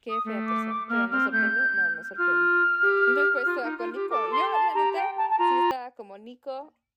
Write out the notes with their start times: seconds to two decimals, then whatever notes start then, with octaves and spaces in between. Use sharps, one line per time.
0.10 D#6
0.25 A3
0.47 D6
0.68 D6
0.89 A#3 F6
1.11 C4 F6
1.32 A3 G6
2.17 F4 F6
2.83 G4
3.46 F4
3.63 D#4
3.78 F4
3.95 G4
4.10 A4 A#4 D6
4.32 C6
4.53 A5
4.74 G4 A#5
4.96 G5
5.18 A5
5.30 A5
5.39 F4 A#5